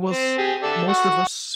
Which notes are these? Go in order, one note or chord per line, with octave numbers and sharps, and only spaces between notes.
C4
G4 G#4
A4 D5 E5
F#5 C#6